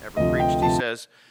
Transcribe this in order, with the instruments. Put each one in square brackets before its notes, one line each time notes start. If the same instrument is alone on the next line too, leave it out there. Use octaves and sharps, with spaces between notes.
[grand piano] D2 C3 F3 D#5
G5
C3 F3 A5